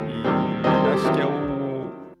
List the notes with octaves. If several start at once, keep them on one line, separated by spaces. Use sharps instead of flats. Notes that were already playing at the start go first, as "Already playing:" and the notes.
Already playing: D#2 D#3 A3 D#4
E2 D#3 G3 C4
E2 D#3 G3 C4 D#5
C5
A4
G4
D#3 F#3 C4 E4